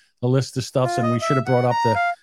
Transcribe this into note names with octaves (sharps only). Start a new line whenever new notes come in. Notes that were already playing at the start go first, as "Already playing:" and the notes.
F4
D#5
E5
F#5
A#5
F5